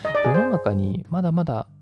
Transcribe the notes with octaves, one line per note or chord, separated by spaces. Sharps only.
D#5
D5
G#4
C5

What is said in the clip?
世の中にまだまだ、